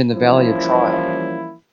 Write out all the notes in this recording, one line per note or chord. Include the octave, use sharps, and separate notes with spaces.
E3 F3 G3 A#3 C#4 E4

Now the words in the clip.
in the valley of trial.